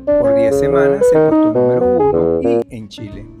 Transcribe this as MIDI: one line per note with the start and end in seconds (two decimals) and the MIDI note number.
0.07 0.21 62
0.23 0.50 61
0.50 0.67 49
0.72 0.93 49
1.01 1.11 71
1.14 1.27 51
1.31 1.49 63
1.55 1.76 47
1.81 1.99 59
1.99 2.09 68
2.13 2.38 40
2.44 2.60 46